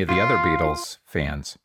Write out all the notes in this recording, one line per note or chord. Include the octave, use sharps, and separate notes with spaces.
F4